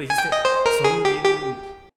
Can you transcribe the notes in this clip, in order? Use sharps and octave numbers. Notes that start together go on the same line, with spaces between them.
G#5
G5
D#5
C5
A#4
G#4
G4
G4